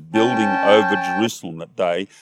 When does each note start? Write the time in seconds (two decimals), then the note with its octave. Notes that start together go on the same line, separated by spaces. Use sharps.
0.14 C#4 G5 A5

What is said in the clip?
building over Jerusalem that day.